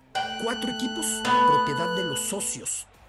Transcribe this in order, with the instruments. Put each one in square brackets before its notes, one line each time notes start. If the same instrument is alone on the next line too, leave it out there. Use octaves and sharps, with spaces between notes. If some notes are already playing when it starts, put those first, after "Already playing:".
[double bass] A3 [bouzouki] G5 [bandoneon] F#6
[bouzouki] B3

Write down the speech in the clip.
cuatro equipos propiedad de los socios.